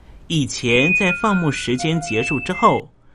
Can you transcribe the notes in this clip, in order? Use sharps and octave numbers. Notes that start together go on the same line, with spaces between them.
D#7
F6
F#6
F5
E7
C7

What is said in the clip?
以前在放牧时间结束之后，